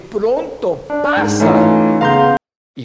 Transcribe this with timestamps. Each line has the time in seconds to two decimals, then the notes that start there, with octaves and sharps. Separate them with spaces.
0.90 D4
1.17 G#2
1.40 E3 A3 C#4 D#4 F4
2.01 C#3 B3 F5 A#5 C6 G6